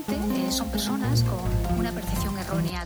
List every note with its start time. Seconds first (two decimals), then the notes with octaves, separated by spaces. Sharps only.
0.08 G#3
0.30 C4
0.75 G#3
1.04 A#2
1.45 G#1
1.69 F3
2.07 G1
2.52 E3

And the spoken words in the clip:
eh, son personas con una percepción errónea